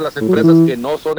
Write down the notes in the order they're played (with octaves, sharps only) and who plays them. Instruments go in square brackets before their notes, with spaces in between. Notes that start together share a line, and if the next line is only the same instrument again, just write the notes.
[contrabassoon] A2
F#3
A2
E3